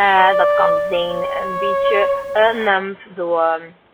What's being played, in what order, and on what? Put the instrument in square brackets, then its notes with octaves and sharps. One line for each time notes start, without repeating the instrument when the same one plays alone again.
[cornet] D5
C#5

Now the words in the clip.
dat kan zijn een beetje uh, numb, zo, ehm,